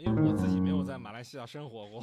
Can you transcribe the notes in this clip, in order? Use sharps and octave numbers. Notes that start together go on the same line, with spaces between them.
A2
D#3
G#2
F#2